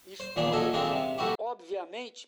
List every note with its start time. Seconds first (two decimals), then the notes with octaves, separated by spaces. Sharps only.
0.20 C5
0.36 A#2 D#3 A#3 D4 G#4
0.52 A#1 F3 F#3 A4 D#5 G#5
0.73 D#3 G#3 A#3 C4 D4 G4
0.90 C3
1.18 A3 A#3 E4 F#4 G4